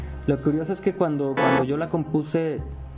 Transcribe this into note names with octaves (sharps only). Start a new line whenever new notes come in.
E3 F3 A#3 C#4 A4 B4